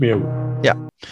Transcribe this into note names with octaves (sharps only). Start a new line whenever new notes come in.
B2 D#3